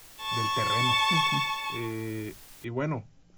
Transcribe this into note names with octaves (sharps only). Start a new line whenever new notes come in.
A5 C#6